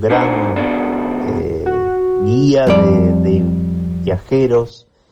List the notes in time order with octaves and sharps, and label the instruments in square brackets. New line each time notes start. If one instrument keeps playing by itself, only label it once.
[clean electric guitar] A#3 D4 D#4 C5 F#5
D#2 B2 D4
[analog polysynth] F#4
[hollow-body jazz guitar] F2 G3 D5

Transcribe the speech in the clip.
gran eh, guía de, viajeros